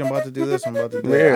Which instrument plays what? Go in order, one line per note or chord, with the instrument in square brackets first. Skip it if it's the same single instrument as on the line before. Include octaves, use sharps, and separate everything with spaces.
[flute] E5
D#5
E4
F#4
E5
C#5
B4
C#5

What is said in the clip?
I'm about to do this. I'm about to do that. Yeah.